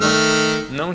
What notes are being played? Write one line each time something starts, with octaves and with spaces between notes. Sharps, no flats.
D#3 A3 F6